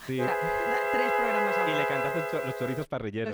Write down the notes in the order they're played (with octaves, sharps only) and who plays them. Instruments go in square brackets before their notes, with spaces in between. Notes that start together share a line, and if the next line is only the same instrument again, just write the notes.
[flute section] G#4 B4 C5 E5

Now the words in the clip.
Sí. O sea, tres programas Y aguantó. le cantaste los chorizos parrilleros.